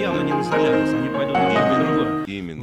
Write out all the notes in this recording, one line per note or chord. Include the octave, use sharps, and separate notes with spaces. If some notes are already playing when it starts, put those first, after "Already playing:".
Already playing: A#2 C5
F3 A#3 D#4
F3 G#4
G#3 C4 D#4 A#4
D#3 C5
A#3 D#4
A#2 C#5
F#3 A#3 C#4 F#5
C3 D#5
D#3 A#3 D#4
D#3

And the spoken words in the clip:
явно не на Солярис, они пойдут на что-то другое. именно.